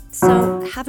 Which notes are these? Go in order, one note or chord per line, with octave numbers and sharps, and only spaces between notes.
F#3